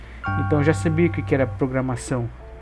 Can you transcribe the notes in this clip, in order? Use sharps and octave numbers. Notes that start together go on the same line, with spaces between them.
G2 G5 C#6 F6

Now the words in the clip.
Então eu já sabia o que era programação.